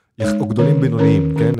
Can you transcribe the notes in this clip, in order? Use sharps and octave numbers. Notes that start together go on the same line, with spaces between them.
G#3 D#4 C#5
D#3 C#4 A#4 C#5
D#3 C#4 A#4 C#5
D#3 C#4 A#4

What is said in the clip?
או גדולים בינוניים, כן?